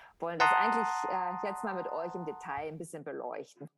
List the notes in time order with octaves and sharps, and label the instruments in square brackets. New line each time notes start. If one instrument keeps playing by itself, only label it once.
[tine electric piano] F#5 A5 A#5 C6 D#6 F#6